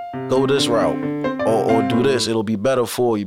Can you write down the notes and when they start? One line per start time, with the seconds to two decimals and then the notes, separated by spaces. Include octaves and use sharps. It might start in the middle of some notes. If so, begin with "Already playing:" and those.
Already playing: F5
0.13 C3
0.35 C4
0.58 D3
0.81 C4
1.03 D3
1.24 C4 C5
1.39 D5
1.47 C3
1.69 C4 F5
1.91 A2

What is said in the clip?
go this route." Or, or do this, it'll be better for you.